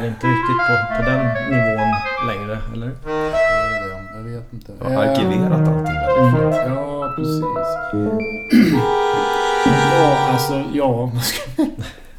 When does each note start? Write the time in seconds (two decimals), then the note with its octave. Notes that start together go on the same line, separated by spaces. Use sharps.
0.23 E4
0.43 F4
0.59 F5
0.90 A3
1.02 D5
1.16 A3
1.35 C#5
1.51 E5
1.78 G#5
1.92 D#6
2.05 C5
2.17 D6
3.05 D#3
3.33 E5
5.20 F#3
5.50 D#3
5.84 F5
6.07 C5
6.32 D#3
6.51 E5
7.02 E6
7.18 D#3
7.42 B4
7.56 E5
7.76 F5
7.93 G#2
8.06 A3
8.20 D7
8.74 B3 G4 G#4 A#4
9.66 C#3 A#3 C#4